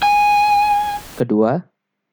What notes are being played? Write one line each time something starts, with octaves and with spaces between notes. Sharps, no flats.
G#5